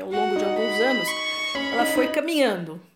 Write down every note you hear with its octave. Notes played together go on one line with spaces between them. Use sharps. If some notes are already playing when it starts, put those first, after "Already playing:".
F#4 F#5
D#4
B5
C#6
C#4 B5
D#4
D#4